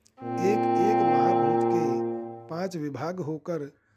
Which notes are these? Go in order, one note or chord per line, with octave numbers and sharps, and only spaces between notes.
A#2 C4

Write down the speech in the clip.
एक एक महाभूत के पाँच विभाग होकर